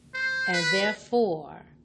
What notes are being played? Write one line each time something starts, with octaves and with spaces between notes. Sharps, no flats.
C5
B4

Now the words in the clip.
And therefore,